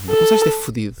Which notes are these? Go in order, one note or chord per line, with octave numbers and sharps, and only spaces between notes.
A4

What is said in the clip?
Para começar, isto é fodido.